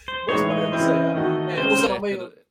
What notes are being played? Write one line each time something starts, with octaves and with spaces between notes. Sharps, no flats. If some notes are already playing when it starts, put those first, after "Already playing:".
C5
A2 E3 G#3 D#4 G#4 C#5
D#5
C#3 E3 C4 E4 C5
D#3 A3 D#4 F#4
C#3 G#3 C4 C5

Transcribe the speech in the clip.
Måste man ändå säga. Eh, och sen har man ju...